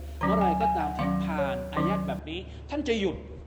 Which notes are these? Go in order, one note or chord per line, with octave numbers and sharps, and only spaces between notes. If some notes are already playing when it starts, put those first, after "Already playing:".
D#3 F#3 C#4 A#5
G#5
G#5
F#5
D#3 F#3 C#4 F5
C#5
D#3 F#3 C#4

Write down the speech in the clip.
เมื่อไรก็ตามที่ผ่านอายัดแบบนี้ ท่านจะหยุด